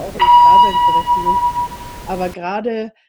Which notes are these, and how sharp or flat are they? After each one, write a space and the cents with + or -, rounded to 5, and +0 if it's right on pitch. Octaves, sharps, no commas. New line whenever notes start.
B5 -35